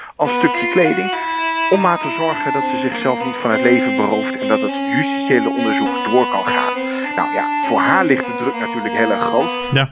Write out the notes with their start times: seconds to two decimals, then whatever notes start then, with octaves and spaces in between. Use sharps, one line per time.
0.25 B3
0.54 F4
0.84 F#4
1.13 E4
1.72 D#4
2.02 E4
2.32 D4
2.61 C4
2.90 A#3
3.21 B3
3.50 C4
4.09 C4
4.38 C4
4.68 C#4
5.57 C#4
5.86 B3
6.45 B3
6.75 C4
7.05 D4
7.63 C#4
7.93 C4
8.23 B3
8.53 A#3
8.82 A#3
9.41 B3